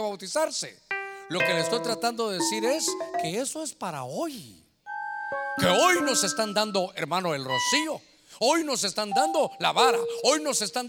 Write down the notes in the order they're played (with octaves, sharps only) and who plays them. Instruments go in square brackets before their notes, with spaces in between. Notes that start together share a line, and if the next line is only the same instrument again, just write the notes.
[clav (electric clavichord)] G4
[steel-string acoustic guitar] E3 [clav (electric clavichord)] C5 D#5
[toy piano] E4
G#5
F#4
E5
F5
[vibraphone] G#5 A5 [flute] G6
[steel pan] C#5 [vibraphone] G#5
[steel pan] C#4 [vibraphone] E6
[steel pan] D4 C5
[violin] B5
[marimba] G5
A#4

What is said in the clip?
bautizarse. Lo que le estoy tratando de decir es que eso es para hoy. Que hoy nos están dando, hermano, el rocío. Hoy nos están dando la vara. Hoy nos están